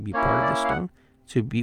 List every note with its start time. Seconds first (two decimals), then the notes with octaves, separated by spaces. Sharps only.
0.13 A#3 C#4 E4 C#5
0.42 D5
0.65 F5
0.69 F#5